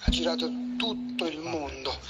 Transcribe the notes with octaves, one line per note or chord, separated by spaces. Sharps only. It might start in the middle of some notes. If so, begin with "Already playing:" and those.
B3